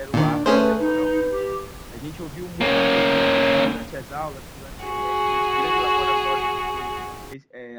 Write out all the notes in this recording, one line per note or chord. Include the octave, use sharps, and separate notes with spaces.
A#2 D#3 D4
A3 C#4 G#4 B4 C5
D#4 B4
G4
A#3 C#4
F#4 G#4